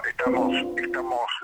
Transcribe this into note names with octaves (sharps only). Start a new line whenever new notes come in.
B4
C4
F4
D4
F4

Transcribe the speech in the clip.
estamos estamos